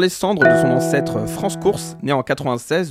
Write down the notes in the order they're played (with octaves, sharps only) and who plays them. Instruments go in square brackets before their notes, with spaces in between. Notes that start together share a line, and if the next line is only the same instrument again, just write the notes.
[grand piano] E3 F#4 [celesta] E5 F#6